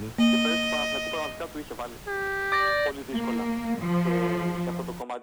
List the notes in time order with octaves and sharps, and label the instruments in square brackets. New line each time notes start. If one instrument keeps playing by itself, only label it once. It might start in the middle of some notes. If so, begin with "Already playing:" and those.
[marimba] A#3 [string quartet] D#5
[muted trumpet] G4
[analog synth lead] D5 [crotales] G6 A6 A#6
[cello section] A#3
F3